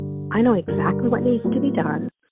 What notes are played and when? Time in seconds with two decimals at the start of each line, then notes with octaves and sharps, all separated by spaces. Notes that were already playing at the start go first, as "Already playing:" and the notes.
Already playing: G2 D3 G3
0.67 G2 D3 G3 A#4
1.44 A2 F#3 B3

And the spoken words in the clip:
I know exactly what needs to be done.